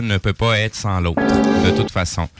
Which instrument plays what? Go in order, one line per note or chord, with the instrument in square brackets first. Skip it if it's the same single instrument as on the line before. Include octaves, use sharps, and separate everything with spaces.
[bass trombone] G1 [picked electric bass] A3 [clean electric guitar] B3 C#4 [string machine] G4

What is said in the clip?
ne peut pas être sans l'autre, de toute façon.